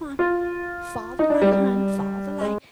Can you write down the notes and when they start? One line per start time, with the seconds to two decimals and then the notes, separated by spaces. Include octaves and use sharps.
0.19 F4
1.19 D#4
1.30 D4
1.42 G3
1.52 G3
2.41 G#3